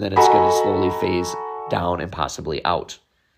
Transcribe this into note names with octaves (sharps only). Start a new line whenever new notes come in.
F#4 A4 D#5 G#5 A#5 B5